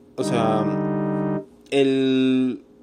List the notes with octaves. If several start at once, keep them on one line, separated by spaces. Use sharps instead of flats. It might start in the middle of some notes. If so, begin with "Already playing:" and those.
D3 G3 D#4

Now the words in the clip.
O sea, el,